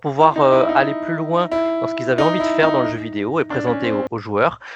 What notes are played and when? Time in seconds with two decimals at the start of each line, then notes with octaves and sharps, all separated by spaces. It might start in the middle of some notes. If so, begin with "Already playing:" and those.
0.19 E4
0.36 D#4
0.52 E4
0.69 D#4
1.51 E4
2.18 D#4
2.40 E4
2.63 D#4
3.50 D4
3.67 C#4
3.84 C4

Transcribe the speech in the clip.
pouvoir euh, aller plus loin dans ce qu'ils avaient envie de faire dans le jeu vidéo et présenter aux, joueurs.